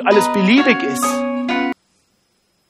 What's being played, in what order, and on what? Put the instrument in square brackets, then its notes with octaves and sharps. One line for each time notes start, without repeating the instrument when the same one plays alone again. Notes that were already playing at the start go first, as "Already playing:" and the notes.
Already playing: [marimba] B3
[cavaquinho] B4 D#5 A#5
[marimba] C#4 [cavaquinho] F#4 C#5 F5
[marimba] B3
B3
[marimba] B3 [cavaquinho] C#5 G#5 D#6
[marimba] B3
B3
[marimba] C#4 [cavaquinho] F4 B4 F#5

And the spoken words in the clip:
alles beliebig ist.